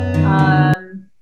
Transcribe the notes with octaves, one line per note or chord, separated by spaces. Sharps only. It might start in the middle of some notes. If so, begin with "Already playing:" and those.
Already playing: F#2 B3
D#3
D3